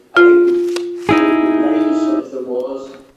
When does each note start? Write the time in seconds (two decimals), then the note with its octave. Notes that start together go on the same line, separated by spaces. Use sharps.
0.17 F4
1.09 D#4 E4 G#4